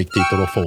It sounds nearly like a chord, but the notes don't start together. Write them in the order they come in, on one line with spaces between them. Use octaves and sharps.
F6 E6 C#6 G5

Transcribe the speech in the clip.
gick dit och roffade